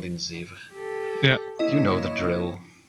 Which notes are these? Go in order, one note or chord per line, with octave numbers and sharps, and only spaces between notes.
G4 A4
A#3 E4 C#5 D#5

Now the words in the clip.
die zever. Ja. You know the drill.